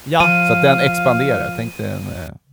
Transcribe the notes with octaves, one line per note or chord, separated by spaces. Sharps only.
F3 F5 D#7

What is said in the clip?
Ja, Så att den expanderar, tänk dig en eh,